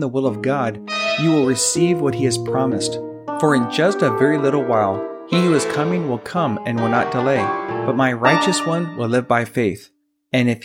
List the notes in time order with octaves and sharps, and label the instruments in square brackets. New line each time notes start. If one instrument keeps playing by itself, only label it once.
[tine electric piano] G#3 D#4 G#4
[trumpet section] A3 D#5 [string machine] E5 [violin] D#6
[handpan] B4
F4
A#2
A#4
D#4
[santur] D4
B3
G5
G4
A4
E5
E4
A#4
A#5
E4
[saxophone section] E4 F#4 A4 B4 C5 E5
E3 A3
G#2 D3
[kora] G#3
[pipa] D#4 [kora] G4 A#4
[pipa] C3 D#3 F#4
D4
[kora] G3 E4 F4 [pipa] C5 C#6
[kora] A#2 A3
[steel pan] D4 D5 D#5 A5 A#5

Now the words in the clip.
the will of God, you will receive what he has promised. For in just a very little while, he who is coming will come and will not delay. But my righteous one will live by faith. And if